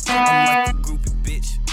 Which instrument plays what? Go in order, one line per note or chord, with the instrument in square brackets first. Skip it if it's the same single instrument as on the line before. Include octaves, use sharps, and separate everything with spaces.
[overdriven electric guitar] B3